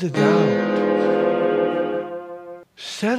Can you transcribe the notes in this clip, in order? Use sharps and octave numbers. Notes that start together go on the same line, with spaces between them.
E2 D#3 F3 G#3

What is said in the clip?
the doubt. Set